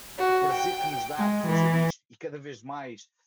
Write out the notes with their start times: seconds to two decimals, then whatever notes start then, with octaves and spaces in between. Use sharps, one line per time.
0.17 F#4
0.52 G5
1.17 G#3
1.46 E3